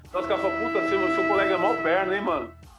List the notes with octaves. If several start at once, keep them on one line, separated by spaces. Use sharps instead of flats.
E4 E5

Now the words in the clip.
Então os caras falaram, puta, seu, seu colega é mal perna, hein, mano?